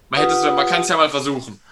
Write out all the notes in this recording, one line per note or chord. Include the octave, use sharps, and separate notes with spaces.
F4 G4 B4 F#5 D#6